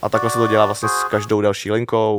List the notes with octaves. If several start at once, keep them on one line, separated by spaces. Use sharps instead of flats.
F#4 D5
F#4 G#4 C5
G#4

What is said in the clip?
A takhle se to dělá vlastně s každou další linkou.